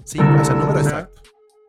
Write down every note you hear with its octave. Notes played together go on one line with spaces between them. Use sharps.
C2 D3 A3 A4 A#4 E6